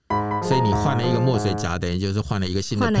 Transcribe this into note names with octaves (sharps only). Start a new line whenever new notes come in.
G#2 B5
B5
F3 G#3
A#5
G#2
F3 G#3
G#2